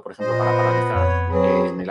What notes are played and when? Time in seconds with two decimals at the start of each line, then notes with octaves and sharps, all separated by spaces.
0.20 A#2 C5 D#5
0.39 B3
0.95 F2 C#5
1.30 F#3 C4 G#4 B4 B5